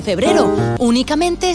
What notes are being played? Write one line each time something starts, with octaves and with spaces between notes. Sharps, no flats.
G#3 D#4 G4
A#2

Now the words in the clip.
febrero, únicamente